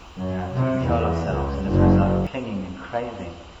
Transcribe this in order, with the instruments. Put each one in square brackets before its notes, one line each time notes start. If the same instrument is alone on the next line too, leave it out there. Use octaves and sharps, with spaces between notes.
[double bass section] F#2
C3
E2
C#2
F#1